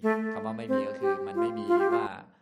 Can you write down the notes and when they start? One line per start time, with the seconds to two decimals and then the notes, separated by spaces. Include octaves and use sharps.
0.03 A3
0.68 C4
1.02 G4
1.35 F4
1.68 F4
1.79 G4
1.90 F4